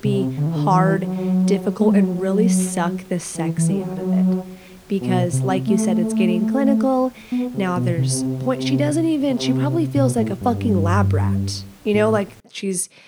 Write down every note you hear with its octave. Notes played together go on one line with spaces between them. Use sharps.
C3
D3
E3
D3
E3
F#3
A3
G3
F#3
E3
E3
G3
F#3
B2
C3
A3
B3
C3
B2
C3
C3
B2
A2
G2
A2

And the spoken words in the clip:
be hard, difficult, and really suck the sexy out of it. Because, like you said, it's getting clinical. Now there's point she doesn't even, she probably feels like a fucking lab rat. You know, like she's